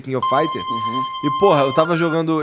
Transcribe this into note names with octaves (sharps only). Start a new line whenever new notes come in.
C6
F6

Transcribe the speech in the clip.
King of Fighter. E, porra, eu tava jogando.